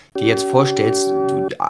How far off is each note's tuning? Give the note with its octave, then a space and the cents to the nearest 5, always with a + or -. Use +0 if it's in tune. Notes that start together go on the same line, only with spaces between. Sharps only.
C#4 +40 G4 -40